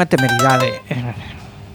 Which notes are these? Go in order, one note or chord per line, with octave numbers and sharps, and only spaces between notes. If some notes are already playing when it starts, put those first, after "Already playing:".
G5
G5
E5
E5
C5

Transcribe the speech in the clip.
unha temeridade.